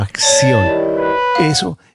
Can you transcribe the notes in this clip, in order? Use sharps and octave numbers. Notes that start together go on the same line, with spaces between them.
C#5 D5 A5
D#3 G3 E4
B4
F5 F#5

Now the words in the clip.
acción. Eso